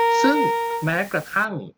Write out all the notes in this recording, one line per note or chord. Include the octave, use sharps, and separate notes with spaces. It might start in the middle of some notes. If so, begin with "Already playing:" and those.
Already playing: A#4
A#4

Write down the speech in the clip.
ซึ่งแม้กระทั่ง